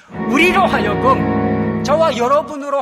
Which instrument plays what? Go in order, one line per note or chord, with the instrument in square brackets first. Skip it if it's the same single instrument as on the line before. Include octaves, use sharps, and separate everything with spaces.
[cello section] D2 G#2 E3 C#4 F#4 A#4